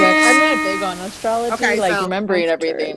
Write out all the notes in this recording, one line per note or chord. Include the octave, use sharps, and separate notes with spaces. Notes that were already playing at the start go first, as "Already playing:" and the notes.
Already playing: D#4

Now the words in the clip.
next. I'm not big on astrology, Okay, like so remembering everything.